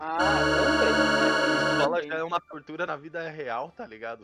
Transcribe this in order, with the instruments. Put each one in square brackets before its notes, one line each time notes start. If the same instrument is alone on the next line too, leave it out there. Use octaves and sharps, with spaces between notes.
[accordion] D2 A3 D#4 C#5 F6 F#6